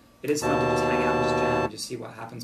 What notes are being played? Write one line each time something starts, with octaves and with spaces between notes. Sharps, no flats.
D#2 B2 A5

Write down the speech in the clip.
it is fun to just hang out and just jam and just see what happens.